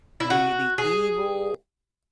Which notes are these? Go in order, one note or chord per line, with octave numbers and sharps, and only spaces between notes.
E4
F#4
G#4